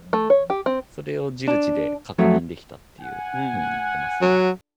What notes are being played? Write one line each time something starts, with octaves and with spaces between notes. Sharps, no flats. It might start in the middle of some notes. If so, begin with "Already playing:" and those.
A3
C#5
G4
C4
D4
F2 F#3 A3
F#5 G#5
F#3